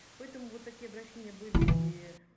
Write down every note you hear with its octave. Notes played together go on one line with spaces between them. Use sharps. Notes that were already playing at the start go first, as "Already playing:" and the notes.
E4
C#3
E3